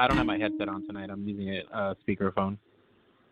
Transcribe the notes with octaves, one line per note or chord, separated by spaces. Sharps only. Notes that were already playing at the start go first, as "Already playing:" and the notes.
D4 D#4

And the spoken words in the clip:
I don't have my headset on tonight. I'm using a uh, speakerphone.